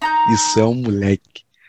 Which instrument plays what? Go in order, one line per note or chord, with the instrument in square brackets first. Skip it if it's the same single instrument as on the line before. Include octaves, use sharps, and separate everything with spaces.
[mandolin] D#4 A#5 G6